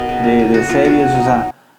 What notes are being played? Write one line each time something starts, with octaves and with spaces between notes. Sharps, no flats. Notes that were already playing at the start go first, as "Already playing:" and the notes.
Already playing: B2 B3 D#4 A#4
C#3
A#3
C#3
D#4 F#4
B3 F4
C#3 F#4
F#3
D#4
F#3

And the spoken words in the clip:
de, series, o sea,